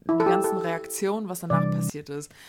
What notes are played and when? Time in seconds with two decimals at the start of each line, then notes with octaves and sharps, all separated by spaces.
0.09 E4
0.20 A4
0.26 G4
0.44 A4
1.50 C3 E3 G3 D4 D5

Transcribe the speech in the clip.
Die ganzen Reaktionen, was danach passiert ist.